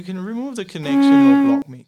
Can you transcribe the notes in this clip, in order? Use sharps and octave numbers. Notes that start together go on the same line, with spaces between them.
C#4